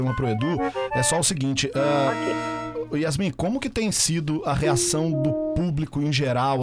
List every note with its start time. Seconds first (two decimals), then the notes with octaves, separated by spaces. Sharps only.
0.07 C6 F#6
0.22 F#5
0.40 D5 C6
0.57 C#4 A#4 F#5
0.74 G4 C5 A#5
0.90 D5 A5
1.76 A#2 D#4 A#4 E5
4.65 F4
5.12 D#4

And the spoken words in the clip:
uma pro Edu. É só o seguinte. Uh. Yasmin, como que tem sido a reação do público em geral?